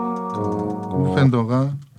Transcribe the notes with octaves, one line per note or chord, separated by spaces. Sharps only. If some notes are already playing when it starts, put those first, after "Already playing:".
Already playing: F#3 A#3
G#2
F#2